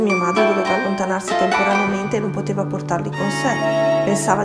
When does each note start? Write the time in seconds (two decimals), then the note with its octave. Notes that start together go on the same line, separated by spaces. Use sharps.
0.10 D6
0.36 E4 F#4 A4 G5
0.65 C5 G5 A#5
1.28 F4 A4 D#5 E5
1.51 F#5 A5 B5 D6
1.71 G5 B5 D6
3.14 C#4 A#5
3.61 E5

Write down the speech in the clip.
mia madre doveva allontanarsi temporaneamente e non poteva portarli con sé. Pensava